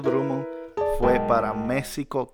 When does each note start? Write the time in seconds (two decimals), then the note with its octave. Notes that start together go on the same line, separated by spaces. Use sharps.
0.04 E4 A#4 B4
0.77 G#4 D5 A5
1.03 B1 G#3 A#4 G5 A5